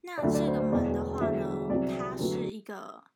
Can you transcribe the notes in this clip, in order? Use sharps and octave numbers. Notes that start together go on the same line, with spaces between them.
D5
D2 D3 F#3 E5
D5
C5
C5
E1 E2 B2 D5
E1 E2 D3 F#3 E5
C2 C3 F#3 D5
D2 D3 F#3 B4